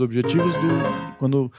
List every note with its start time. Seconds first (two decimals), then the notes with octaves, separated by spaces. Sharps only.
0.24 C#3 A#4
0.39 C#2 C5
0.54 C#2 C5
0.69 C#3 C#5
0.80 C#5
0.84 C#2 C5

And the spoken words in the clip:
objetivos do quando